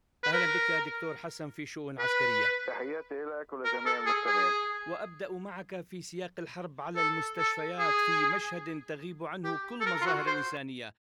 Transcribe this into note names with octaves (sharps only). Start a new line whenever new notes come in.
B4
A#4
B4
A#4
A4
G#4
G#4
A4
A4
G#4
G4
A4
A#4
F4
F#4
C5